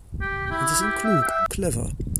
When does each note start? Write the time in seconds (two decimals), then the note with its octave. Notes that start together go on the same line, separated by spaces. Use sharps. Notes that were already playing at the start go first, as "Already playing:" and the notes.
0.21 G4
0.46 G4
0.51 E4
0.82 G4
1.05 E5
1.22 G5
1.27 E5